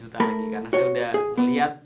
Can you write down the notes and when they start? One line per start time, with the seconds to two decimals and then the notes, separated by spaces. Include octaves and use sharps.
0.20 A3 A#4 B5
0.73 F#4 C#5
1.14 G#4
1.37 B3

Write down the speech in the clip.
juta lagi? Karena saya udah ngeliat